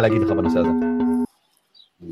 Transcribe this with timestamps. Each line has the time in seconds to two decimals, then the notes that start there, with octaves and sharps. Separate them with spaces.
0.10 E4
0.28 G#4
0.45 B3
0.64 B3
0.82 G#4
1.00 B3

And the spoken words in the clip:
להגיד לך בנושא הזה.